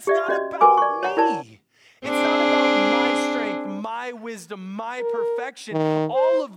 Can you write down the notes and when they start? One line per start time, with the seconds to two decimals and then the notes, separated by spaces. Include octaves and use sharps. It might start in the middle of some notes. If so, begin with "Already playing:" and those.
0.07 G4 D5 E5
0.28 C#4 F#4 D5 D#5
0.61 F#4 A#4 B4 G#5 D6
0.77 D5 C#6
1.03 C#5 F#5 A#5
1.17 E4 A#4 D5 A5
2.06 C4 D4 G#4
5.00 A#4
5.72 D#3
6.14 C5